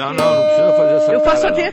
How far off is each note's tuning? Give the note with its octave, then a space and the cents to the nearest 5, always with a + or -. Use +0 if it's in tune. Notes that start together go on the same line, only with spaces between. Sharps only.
D#4 -35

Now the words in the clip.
Não, não, não precisa fazer essa Eu cara. faço até